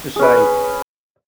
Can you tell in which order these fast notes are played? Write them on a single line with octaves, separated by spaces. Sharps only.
G#4 C#4 B4